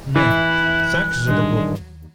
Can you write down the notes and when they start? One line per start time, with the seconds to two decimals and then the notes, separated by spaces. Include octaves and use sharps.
0.16 E3 E4 F#6
1.28 D#3 G3 G#3 D4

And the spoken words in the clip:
Ναι, θα άξιζε τον κόπο.